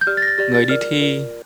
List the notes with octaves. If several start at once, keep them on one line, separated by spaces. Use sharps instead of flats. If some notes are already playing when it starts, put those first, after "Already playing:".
G6
G4 D5 F6
A6
A#6
A6
G4 D5 A6
A6
F4 A#4 D5 F6
F4 A#4 D5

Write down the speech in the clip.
Người đi thi